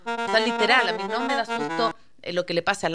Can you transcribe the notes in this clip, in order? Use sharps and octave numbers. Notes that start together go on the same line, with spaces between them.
A#3
A#3
G3
A3
A#3
A#3
C#4
A#3
A3
G3
A3
A#3
C#4
A#3
D3
E3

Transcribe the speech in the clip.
O sea, literal, a mí no me da susto eh, lo que le pase al